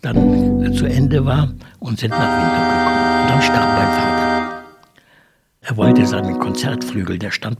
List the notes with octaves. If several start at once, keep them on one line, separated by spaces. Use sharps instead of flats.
F#1 G3 B3 D4
E2 D#4 G4 D#5 F5 G6
F#3 B3 D#4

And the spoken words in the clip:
dann zu Ende war und sind nach Windhoek gekommen. Und dann starb mein Vater. Er wollte seinen Konzertflügel, der stand